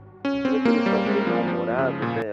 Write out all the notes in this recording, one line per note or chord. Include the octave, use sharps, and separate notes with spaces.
C#4
C4
A#3
G3
G#3
F3
F3
C#3
A#2